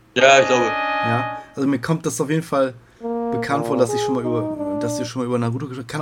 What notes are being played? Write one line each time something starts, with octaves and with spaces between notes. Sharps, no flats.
C#4 D4 D#5 G#5
A#3
A#2
G#4
D#4
D4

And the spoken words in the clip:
Ja, ich glaube. Ja, also mir kommt das auf jeden Fall bekannt vor, dass ich schon mal über, dass ihr schon mal über Naruto geschnackt Kann